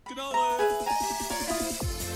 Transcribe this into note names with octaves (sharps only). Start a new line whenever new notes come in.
B5
E5 A#5
G#4 B4 E5
G#5 A#5
C#5 D5 A#5 D6
E4 F4 D#6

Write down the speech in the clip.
Knallen!